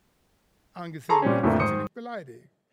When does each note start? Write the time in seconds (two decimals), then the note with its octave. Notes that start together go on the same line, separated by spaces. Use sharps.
1.09 G#4 A4 A5 A#5 C6 C#6
1.22 A#2 G3 C4 C#4
1.43 F2 A2 D3 F3 A3 A#3
1.60 G#2 D#3 C5 D#6 C#7